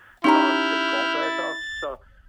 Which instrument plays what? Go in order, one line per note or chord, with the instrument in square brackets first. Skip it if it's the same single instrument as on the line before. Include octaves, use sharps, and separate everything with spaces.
[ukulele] C#4 G4 A#5 [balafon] D#4 [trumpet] E4 [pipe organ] F6 G6
[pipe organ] A6